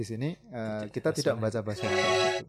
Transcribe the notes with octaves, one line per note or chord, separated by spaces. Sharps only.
F#4 C#5 E5 G#5 B6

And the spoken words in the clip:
sini uh, kita tidak membaca basmalah gitu